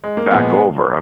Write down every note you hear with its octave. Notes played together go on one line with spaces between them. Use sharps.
G#3
A#3
A#2 F3 G#3 B3